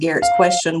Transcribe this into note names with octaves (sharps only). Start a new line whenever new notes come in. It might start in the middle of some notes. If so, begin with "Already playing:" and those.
F5